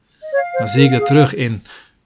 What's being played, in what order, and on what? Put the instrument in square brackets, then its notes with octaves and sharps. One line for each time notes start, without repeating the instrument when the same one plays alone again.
[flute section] D#5
[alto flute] C#5 [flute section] F5
[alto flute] C5
A#4
G#4